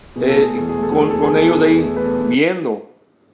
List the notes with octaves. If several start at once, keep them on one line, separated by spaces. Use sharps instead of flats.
B2 G#4
A4
A3
G#4
E2 A4
G#4
A3 A4
E2 G#4
A4
E2 G#4
E2 A4
G#4
E2
A3
B4
B2 A4